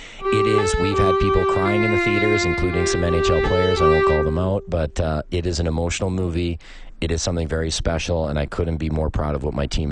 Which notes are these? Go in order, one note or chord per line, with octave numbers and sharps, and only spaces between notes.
G4
A4
G4
F4
G4
G4
A4
G4